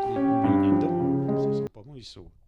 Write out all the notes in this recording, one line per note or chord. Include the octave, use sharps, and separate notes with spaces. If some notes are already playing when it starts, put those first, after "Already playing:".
Already playing: G4
C#4
G2
F3
C#3
G#3